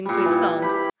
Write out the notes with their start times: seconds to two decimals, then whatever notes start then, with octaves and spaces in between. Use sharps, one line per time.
0.06 A#2 G3
0.25 E3
0.62 G4 B5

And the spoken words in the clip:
intuição.